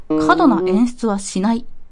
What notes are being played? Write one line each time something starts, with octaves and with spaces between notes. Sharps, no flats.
D#3
E3
F#3